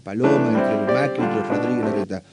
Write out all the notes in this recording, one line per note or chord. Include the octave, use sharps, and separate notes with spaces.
E3 A3 D4
G3 C4 E4
C4 G4 D5
D3 G3 D4 F4
B2 B3 D4
A3 C4 G4